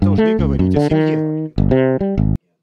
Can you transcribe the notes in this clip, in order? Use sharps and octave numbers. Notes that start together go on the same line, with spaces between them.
G2
A3
C#2
F#2
D3
D#3
G1
C3
G3
G#1